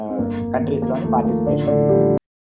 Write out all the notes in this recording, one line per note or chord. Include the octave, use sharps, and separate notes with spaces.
C4
G1 A#3
G1
D#3
F3 A#3
D#2 A3
F3 A#3
A1 D3 D4
A2 D3 D4
F3 G3 G4